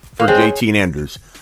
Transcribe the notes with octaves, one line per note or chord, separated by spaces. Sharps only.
A#3
G#3 C4 G#4 C#5 G#5